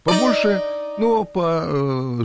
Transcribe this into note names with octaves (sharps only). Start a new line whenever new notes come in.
D#4 D5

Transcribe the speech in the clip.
побольше, но по,